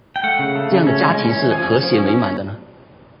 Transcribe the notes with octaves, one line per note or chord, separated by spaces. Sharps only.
G5
A3 F#5
C#3
A3
C#3
C#4
G#3
C#4
E3
F3 G#5
C#4
F3
C#4
C#4